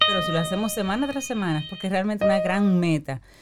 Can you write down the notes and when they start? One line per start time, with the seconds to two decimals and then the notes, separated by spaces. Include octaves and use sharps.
0.01 D#5
2.21 D#5